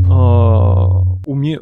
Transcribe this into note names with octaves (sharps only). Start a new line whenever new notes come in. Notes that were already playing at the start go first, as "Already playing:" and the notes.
Already playing: F#2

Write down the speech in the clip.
уме,